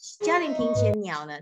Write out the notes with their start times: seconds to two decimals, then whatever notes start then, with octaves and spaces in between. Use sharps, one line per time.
0.20 F3 B3 C#4 G#4
0.38 D#4 E5
0.59 B3 C#6
0.75 G#2 B4